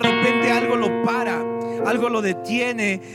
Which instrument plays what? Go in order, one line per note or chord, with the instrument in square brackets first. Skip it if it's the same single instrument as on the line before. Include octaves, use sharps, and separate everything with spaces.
[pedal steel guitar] A#3 F#4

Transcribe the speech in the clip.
repente algo lo para, algo lo detiene,